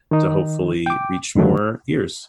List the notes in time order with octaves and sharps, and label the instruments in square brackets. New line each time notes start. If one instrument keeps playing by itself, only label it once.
[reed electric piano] D#3 D#4
G5 D6
F2 D3 D#3 F#3 A3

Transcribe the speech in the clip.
to hopefully reach more ears.